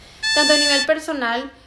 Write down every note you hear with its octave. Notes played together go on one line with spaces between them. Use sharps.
A5